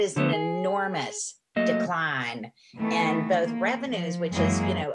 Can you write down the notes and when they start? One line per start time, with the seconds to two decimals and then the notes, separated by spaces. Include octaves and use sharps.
0.16 D3 A3 B3
0.33 G#4
1.56 F#3 A3 A#3 D#5
2.78 D#3 E3 A3 B3
3.43 A#3
3.89 F3
4.33 F#2 E3 F#3 G#3 A#3 G#4